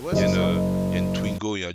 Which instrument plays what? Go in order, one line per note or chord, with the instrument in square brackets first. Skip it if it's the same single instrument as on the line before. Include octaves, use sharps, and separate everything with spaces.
[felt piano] F#1 D#5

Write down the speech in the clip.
Bah il, y a une, euh, il y a une Twingo, il y a un